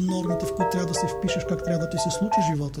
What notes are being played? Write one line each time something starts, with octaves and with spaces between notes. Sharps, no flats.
E4
G#4 B4 E5
G4
A#4 D5 F5 A#5
G4
A#4 D5 F5 A#5
G4
B4 E5
G4
B4 E5
B4
E5 A5
B4
E5 A5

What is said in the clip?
нормите, в които трябва да се впишеш, как трябва да ти се случи живота.